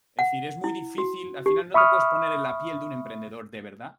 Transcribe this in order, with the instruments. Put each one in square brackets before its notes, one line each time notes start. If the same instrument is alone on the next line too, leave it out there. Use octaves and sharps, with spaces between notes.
[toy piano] F#5
E4
F#4
G4
[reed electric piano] E5 B5 C#6 D#6 F6